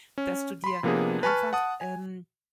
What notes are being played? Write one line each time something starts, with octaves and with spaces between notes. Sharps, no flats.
C#4
B5 C6
C3 F3 A#3 B3 D4 G#4
B4 G#5 A5 C#6 F6
F#5 A5 D#6
G#5